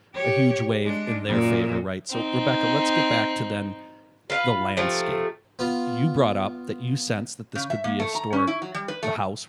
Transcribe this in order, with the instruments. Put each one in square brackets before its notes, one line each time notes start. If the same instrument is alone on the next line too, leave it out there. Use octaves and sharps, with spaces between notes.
[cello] G4 C#5
G#3 D4
F#2 A#2
[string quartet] C4 D#4
[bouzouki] F4 B4 F5
C3 F3 A3
[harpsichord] B3 F4
[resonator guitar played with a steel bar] C#3
E5
A#3
A3
A#5
C#4
E4
F#3
G3
B4
A3